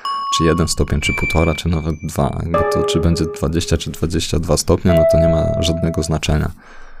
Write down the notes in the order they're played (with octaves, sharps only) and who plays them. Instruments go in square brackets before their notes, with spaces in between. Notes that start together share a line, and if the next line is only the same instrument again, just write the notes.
[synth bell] C#6
[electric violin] D7
[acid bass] G#4 [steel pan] D5
[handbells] E5